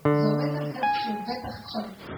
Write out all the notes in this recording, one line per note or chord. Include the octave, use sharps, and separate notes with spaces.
D3
G#5